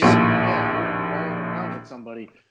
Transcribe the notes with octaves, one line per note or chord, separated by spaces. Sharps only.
A#1 D#2 A2